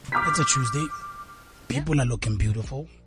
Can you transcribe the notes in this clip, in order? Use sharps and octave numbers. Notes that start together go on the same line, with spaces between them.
D6 F6 G6 B6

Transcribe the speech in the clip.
it's a Tuesday. People are looking beautiful.